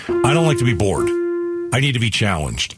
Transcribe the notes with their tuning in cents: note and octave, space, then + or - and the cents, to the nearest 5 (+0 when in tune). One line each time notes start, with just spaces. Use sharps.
F4 -15
F4 -15